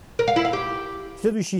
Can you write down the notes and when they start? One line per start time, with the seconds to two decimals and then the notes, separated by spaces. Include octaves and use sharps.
0.19 A#4
0.28 F5
0.36 E4
0.45 F5
0.53 G4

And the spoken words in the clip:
Следующий